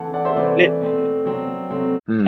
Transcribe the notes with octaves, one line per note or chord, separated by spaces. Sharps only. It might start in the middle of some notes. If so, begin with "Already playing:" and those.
Already playing: E3 A3 C4 F#5 A5
D5 F#5
C5 E5
C3 E3 A3 B4 D5
B2 A3 C4
C3 F#3 C4
C3 F#3 A3 C4